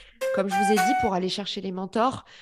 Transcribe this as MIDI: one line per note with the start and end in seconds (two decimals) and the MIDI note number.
0.21 0.41 72
0.51 0.72 79
0.77 1.07 78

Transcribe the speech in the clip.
Comme je vous ai dit, pour aller chercher les mentors,